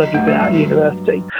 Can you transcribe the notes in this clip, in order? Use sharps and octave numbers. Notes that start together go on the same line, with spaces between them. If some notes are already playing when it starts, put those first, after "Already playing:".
Already playing: F#3 D#4
G2 A3
G3
F#3 G3